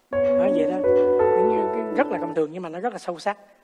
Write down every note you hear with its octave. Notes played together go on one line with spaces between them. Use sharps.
B3 C#5
D4
F#4 B4
A4
E4
D4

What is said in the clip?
đó vậy đó. Những rất là tầm thường nhưng mà nó rất là sâu sắc.